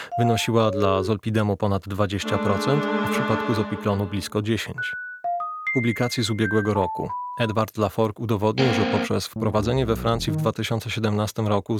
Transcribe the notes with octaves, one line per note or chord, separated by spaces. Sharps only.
F5
A5
C#5
G#4
F#4
G#3 A3 D4
F#6
F5
D#6
C7
G6
A5
B5
A#3 C4
A2
D2
B1
E1
D#3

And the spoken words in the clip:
wynosiła dla zolpidemu ponad 20%, a w przypadku zopiklonu blisko 10%. Publikacji z ubiegłego roku Edward Laforgue udowodnił, że poprzez wprowadzenie we Francji w 2017 roku